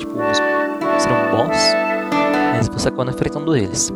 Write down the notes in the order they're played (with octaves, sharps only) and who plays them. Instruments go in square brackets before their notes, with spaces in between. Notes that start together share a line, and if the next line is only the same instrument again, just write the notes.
[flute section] F#4 D5 A5
[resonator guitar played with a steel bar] E4 [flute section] F#4 D5 A5
[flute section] A4 E5 A5
[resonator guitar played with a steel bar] D4 [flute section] A4 E5 A5
[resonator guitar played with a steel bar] B3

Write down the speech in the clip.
Tipo, uns, seria um boss, mas você acaba enfrentando eles.